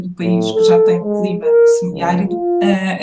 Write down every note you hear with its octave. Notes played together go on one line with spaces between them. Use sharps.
A2
A4
G#3
A#4
C#2
F4